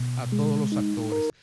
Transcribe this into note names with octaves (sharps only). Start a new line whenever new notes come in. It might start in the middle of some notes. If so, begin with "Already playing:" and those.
Already playing: B2
G#3
D#4
A#4